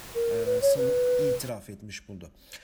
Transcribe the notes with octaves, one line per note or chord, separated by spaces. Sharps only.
A#4
B4
C#5
B4